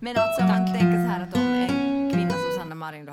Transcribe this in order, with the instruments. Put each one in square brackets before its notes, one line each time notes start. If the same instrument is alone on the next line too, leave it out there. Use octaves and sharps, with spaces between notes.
[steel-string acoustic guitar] E5
F#3
F3
B3
C#4
F3
B4